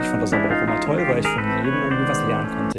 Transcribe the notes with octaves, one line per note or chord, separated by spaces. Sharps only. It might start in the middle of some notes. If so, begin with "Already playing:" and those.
Already playing: F#3 B3 D#4
E3 G#3 C#4 D4 E4
D#4 F4
D#4 F4
D#3 G#3 C#4
F4 G4
G#4 A#4
E3 A3 C4 A4 B4
B4 C#5
D#3 G#3 B3 C5 D5
E3 A3 C#4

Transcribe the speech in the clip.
Ich fand das aber auch immer toll, weil ich von jedem irgendwie was lernen konnte,